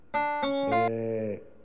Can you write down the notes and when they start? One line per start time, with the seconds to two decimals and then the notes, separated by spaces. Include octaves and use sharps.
0.14 D4
0.43 C#4
0.72 F4